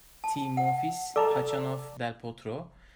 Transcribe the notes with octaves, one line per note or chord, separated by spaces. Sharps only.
A5
F#5
A4 D5 A5 A#5 D6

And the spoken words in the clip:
Team Monfils, Hachanov, Del Potro.